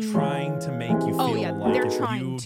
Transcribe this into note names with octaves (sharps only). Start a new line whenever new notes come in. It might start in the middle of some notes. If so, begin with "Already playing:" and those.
E3 G#3 C#4 F4
E3 G#3 C4 E4 G4
G#3 B3 D#4 F#4 A4